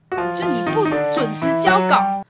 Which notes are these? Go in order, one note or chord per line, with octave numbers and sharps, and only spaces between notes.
F#4
F3 F4
F3 F4
D#3 D#4
D#4
D3 D4
D#3 D#4
E3 E4
F#3 F#4
G3 G4